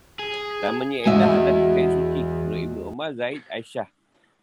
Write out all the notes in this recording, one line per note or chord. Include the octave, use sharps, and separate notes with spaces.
G#4
E2 G#3 F#4 E5 G#5